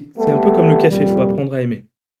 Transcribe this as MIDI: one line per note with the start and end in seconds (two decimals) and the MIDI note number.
0.18 0.86 55
0.18 0.86 57
0.18 0.86 59
0.18 0.86 67
0.18 0.86 69
0.89 1.34 41
0.89 1.34 46
0.89 1.34 55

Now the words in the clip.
un, peu comme le café, il faut apprendre à aimer.